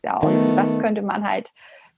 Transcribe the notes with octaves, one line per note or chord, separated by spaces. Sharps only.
D#3 A3 B3